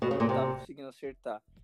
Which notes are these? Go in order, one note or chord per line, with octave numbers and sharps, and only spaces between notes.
B2
C#3
A#2
C3